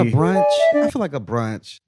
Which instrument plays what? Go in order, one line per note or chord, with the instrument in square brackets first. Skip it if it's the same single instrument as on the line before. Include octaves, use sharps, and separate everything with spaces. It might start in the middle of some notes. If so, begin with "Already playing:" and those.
[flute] A4
[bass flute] D5 [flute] G#5
[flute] E5
[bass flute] D4 [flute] D5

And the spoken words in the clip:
a brunch, I feel like a brunch.